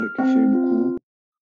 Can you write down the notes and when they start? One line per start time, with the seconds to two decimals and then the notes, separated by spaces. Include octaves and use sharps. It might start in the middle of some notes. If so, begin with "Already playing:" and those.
Already playing: F6
0.19 C4
0.54 F4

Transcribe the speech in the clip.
les cafés beaucoup.